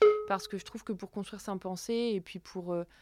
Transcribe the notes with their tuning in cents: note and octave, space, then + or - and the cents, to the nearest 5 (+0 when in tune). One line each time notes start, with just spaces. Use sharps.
G#4 +35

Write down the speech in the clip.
Parce que je trouve que pour construire sa pensée et puis pour euh,